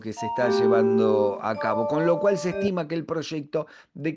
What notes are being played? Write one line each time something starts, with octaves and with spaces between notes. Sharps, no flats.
F5 A#5
A3 B3 F#4 G4 G5 D6
D5 A5 D6
G3 G4 D5 D#5